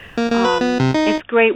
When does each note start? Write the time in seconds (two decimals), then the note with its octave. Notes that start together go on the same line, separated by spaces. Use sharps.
0.17 A#3
0.32 A#3
0.45 B4
0.61 B3
0.80 C3
0.94 D#4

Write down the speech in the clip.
Um, it's great.